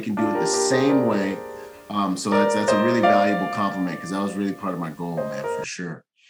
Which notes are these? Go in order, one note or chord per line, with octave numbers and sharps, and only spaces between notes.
D4 F4
G4 A#4
G4 A#4
G#4 C5
A#4 D5
A#4 D5
C5 D#5
D5 F5
C5 D#5
A#4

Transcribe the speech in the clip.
can do it the same way. Um, so that's that's a really valuable compliment because that was really part of my goal, man, for sure.